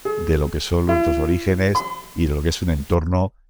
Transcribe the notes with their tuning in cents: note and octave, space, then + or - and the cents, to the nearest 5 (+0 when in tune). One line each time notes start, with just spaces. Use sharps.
G#4 +40
E4 +45
C6 -45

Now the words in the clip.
de lo que son nuestros orígenes y de lo que es un entorno